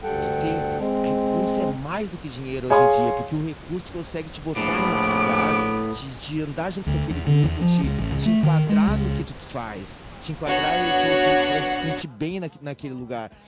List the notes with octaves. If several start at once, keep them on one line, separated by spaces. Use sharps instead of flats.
D2 G2 G3 A4 F#5 G5
G#3 C4
G#4 C#5 F5 G#5 C6 D#6
A#1 A2 B3 D6
D2
E2
D3
E2
F3
C#2
A1
C#2
A3
D#3
G#3
C#2
B3 D4 F#4 C#5 F#5